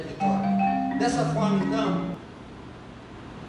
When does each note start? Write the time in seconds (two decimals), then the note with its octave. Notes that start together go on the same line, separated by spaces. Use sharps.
0.20 G3 G5
0.43 G3 F5
0.59 G5
0.67 C4 F5
0.91 C#4
1.14 D#3
1.37 G3
1.61 C#4
1.85 F3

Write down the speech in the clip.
vitória. Dessa forma, então,